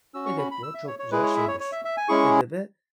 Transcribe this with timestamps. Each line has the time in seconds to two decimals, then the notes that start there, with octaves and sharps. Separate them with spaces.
0.14 C#4 F#4 E6
0.26 C#6
0.38 B5
0.51 B5
0.63 E6
0.74 E5
0.88 C#5
0.99 C#5
1.11 G#3 E4 G#4 B4
1.23 C#5
1.36 E5
1.48 C#5
1.60 C#5
1.72 E5
1.85 E5
1.97 G#5
2.08 G#3 C#4 E4 G#4 C#6